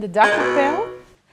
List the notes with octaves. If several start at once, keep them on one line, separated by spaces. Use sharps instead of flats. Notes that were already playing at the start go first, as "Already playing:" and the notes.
G#3
A#2
B2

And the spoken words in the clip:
de dakkapel.